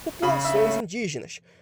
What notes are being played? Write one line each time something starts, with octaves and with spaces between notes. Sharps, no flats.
C#3 B5
E5
A3